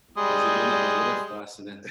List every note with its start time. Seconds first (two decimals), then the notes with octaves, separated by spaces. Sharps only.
0.18 G3 G#3 D#6